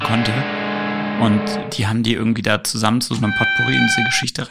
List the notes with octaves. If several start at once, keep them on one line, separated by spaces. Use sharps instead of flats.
D3 G#3
G5